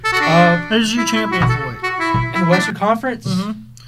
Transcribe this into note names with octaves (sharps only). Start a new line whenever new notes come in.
A4
F#4
D4
E4
E4
F#4
A4
F#4
E4
E4
D4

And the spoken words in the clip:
Uh, Who's your champion for it? in the Western Conference, Mm-hmm.